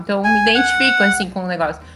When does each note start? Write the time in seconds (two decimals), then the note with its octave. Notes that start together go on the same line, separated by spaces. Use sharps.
0.24 G#5
0.55 F#5